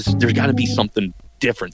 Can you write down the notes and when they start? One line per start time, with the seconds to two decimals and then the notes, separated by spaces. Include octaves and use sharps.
0.06 G#2 D#3 G3 C#4
0.30 A#3
0.53 B3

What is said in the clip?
There's got to be something different.